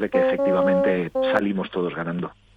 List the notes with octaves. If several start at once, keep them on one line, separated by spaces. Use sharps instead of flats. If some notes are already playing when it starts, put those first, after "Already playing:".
C4
C#4
C4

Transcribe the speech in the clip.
de que efectivamente salimos todos ganando.